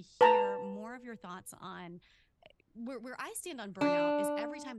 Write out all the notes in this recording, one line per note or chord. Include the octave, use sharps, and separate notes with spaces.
B4 A5 A#5
D4